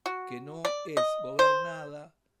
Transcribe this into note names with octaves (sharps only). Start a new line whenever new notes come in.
F#4
D5
D#5
C5